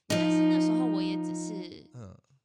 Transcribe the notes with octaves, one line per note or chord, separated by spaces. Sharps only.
F3 D#4